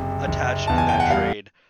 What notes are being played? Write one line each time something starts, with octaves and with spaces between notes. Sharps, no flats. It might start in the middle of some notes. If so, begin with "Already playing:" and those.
Already playing: F#1 C3
F#1
E2 A5
G#5
G5
F#5
G3 F5